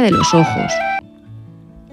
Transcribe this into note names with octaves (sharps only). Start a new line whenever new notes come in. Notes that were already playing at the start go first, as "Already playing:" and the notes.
E6
B5
A5
G5
F#5
F5
E5
G5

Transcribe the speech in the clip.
de los ojos.